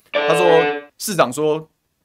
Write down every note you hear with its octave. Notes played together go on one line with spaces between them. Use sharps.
A4 D5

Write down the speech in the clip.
他说市长说